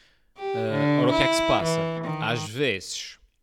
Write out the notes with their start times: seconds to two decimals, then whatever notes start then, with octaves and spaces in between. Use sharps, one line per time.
0.38 G4
0.71 D3
1.11 E4
1.63 E3
2.05 D#3